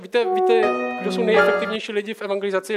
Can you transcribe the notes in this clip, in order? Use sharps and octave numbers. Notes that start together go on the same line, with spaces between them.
F#4
B3 D#5
F#3
G#4 D5 F6